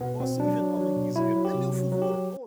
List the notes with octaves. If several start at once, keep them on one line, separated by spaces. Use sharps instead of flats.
B2 B3
B2 C4
F#3 D4
F#3
F#3
B2
F#3 E4
F#3
G4
C3
F#3
F#3
G4
F#3